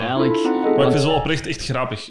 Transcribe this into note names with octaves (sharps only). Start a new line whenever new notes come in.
D4 E4 F4 A4
B5
C4 D#4 F4 F#5 A#5
G#4 A4 D#5 F#5
C#5
D5 G#5 A#5 E6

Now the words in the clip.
Eigenlijk, Maar ik want- vind ze wel oprecht echt grappig.